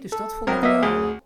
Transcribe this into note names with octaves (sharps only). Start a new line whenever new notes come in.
A4
B1 C4 A#4
A#3 B3 D#5 E5
D2 G#4